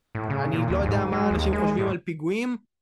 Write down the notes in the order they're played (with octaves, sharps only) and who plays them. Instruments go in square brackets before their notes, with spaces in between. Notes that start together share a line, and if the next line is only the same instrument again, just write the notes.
[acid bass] A2
C#3
A#2
D#2
G#2
G#3
D#2
G#3
A2